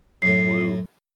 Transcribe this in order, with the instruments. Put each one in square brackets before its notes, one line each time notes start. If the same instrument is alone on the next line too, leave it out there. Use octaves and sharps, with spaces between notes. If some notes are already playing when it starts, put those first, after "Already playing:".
[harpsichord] F#2 A2 [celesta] C7